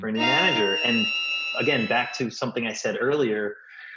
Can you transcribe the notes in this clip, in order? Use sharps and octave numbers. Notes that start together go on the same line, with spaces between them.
D#4 F5 F7
E6